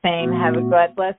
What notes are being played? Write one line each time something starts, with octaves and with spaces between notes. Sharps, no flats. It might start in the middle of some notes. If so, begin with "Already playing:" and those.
A#2 A3 B3 F#4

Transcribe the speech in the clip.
same. Have a God bless